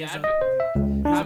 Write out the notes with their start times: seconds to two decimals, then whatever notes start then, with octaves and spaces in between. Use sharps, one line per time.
0.24 D#5
0.41 C5
0.60 E5
0.75 C#2
1.05 D4